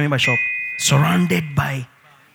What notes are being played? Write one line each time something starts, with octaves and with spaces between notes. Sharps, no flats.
B6 C7 D#7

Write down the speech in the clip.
mean by shop? Surrounded by